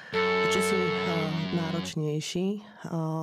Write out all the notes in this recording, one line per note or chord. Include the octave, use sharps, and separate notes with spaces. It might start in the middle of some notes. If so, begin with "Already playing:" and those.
F#2 A4